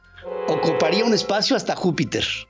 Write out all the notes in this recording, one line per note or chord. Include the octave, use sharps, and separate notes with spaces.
F#3 G#4 A4 B4 C5